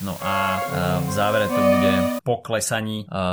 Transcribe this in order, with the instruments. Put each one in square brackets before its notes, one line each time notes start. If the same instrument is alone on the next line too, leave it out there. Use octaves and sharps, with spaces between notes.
[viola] C#5 F5
[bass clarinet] D3 [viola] C4
[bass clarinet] C5
[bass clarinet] B3 [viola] D5 D#5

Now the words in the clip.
No a v závere to bude po klesaní.